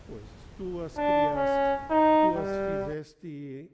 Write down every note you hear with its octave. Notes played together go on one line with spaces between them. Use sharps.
D4
C#4
D#4
G3